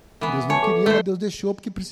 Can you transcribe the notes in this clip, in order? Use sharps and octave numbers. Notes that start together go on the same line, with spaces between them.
E3 B3
C#5 G#5 A5 C#6
A4 C#6 D6
A3 C5